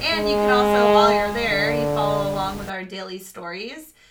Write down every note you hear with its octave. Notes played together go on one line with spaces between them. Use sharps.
G#3
D3